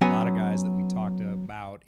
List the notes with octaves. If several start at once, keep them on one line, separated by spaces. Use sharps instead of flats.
F#3 B3 C#4 F#5 G#5